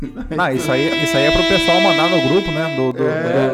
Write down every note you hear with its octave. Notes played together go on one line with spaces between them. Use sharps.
E4 E5